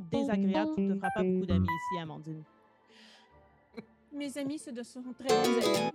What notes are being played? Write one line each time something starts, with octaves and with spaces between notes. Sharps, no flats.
C#4
G3
D#4
G3
G5
F#3
F#2
B5
F#2 D#3 D4 A4 C5 F#5
A#3 B3 F#4 A#4 B4
E4 F#4 G#4 B4 D5
B2 E3 A3 G#5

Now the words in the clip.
désagréable, tu ne te feras pas beaucoup d'amis ici, Amandine. Mes amis, ce de- sont très bons amis.